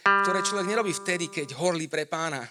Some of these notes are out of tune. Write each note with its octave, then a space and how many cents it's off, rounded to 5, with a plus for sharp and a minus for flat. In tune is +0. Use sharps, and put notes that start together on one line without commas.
G3 +15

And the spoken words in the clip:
ktoré človek nerobí vtedy, keď horlí pre pána,